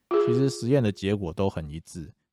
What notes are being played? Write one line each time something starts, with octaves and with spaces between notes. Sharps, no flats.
F4 G#4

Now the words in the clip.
其实实验的结果都很一致，